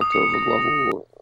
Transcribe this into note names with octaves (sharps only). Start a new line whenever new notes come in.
D#6
C#7
C#7
A#6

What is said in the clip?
это во главу